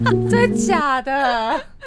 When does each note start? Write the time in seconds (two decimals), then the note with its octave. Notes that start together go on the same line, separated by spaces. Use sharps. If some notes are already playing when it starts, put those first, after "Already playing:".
Already playing: A#2
0.11 F#4
0.31 G#3
0.51 A#3